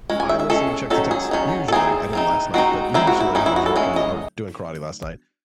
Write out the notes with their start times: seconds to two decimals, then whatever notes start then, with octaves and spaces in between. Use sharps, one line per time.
0.10 G#3 C#4
0.20 G#5
0.29 E5
0.40 E5
0.50 G#3 C#4 A4
0.90 D#3 F#3 C#4 A4
1.11 G#4
1.31 D#3 F#3 C#4
1.68 A4
1.72 E3 C4 D#4 G#4
2.13 E3 C4 D#4
2.54 G#3 C4 D#4 F#4
2.94 G#3 C4 D#4 E4
3.07 F#4
3.20 E4
3.35 E3 G#3 C#4 D#4
3.46 E4
3.56 F#4
3.66 A4
3.76 E3 G#3 C#4
3.96 D#5